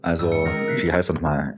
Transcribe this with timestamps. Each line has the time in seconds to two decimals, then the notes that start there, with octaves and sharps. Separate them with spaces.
0.19 G2 E3 G3 E6
0.31 G#2 E6 C#7
0.45 D#3 G#3 C#4 F4 A#4 A#6
0.68 E4 F#6 B6 C7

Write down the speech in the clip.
Also, wie heißt er nochmal?